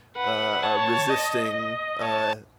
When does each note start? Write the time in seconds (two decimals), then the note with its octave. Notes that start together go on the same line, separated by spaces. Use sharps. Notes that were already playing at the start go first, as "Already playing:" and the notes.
0.16 B4 F#5
0.63 C#5 A5
1.09 D#5
2.01 C#5 A5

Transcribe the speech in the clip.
uh, uh, resisting uh,